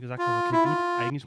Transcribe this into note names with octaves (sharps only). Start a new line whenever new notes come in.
F4
E4
F4